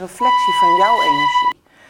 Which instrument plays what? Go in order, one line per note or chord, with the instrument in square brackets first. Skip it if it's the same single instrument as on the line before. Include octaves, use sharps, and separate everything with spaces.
[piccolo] B5